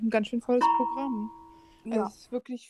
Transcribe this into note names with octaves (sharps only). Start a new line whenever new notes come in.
E4 A#5 B5 C#6